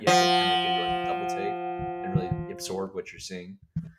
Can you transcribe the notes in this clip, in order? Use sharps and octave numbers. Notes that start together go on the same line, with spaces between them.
F3 F#5